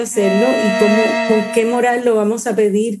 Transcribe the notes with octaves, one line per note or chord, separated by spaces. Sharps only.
A#3 E5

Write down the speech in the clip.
hacerlo y cómo, con qué moral lo vamos a pedir